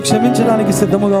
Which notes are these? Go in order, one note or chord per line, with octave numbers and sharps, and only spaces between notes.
B2 F#5
G3 B3 E5